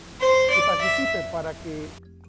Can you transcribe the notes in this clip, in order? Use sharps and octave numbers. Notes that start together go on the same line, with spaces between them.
C5
D5
E5